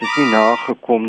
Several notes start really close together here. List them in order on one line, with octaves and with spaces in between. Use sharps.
A#5 D6 B5 D#6 F6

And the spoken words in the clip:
is nie nagekom